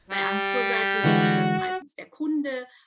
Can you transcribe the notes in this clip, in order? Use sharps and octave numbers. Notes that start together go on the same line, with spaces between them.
G3 G4
D3 E3 G#3 F#4